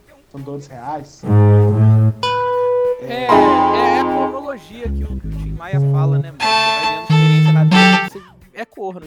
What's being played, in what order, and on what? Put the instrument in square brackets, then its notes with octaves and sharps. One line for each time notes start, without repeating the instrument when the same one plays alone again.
[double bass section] G#2
A2
[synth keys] B4
[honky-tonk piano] F2 D#4 G#4 B5 C6
[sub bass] C#2
C2
G#1
C#3
[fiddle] A3 A5
[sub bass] D#3 [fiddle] A4
[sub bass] F#3 [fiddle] G4 A4